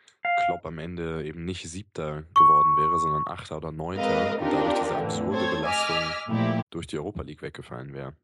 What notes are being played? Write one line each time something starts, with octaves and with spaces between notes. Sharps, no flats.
F5
C#6
G#3 C4 A#4 B4 D#5 F5
C4 D4 D#4 F4 G4 A#4
A2 D3 E3
C4 A4 C5 C#5 G#6
D#5 G#5 D6 E6 F6 B6
A#2 F3 A3 E4 G4